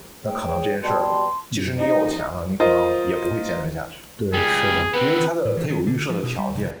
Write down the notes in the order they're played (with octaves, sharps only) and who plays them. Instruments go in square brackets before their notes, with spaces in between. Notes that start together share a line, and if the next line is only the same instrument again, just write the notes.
[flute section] G#4 C#5 G5
[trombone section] B2 G3 [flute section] A5 C6
[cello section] D#4
[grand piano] F4 A#4 C5 D#5
[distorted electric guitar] C#2 G3 [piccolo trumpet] G#4
[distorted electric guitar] B3 C4 [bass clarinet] B4
[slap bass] A2
E3
D#3
D3
F3
B2
G3
F1